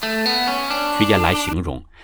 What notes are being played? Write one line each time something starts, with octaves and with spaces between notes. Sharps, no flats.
A3
B3
C#4
D4